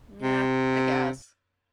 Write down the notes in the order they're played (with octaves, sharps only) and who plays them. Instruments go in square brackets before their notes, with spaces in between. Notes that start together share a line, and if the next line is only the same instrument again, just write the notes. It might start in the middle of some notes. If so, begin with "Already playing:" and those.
[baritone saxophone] C3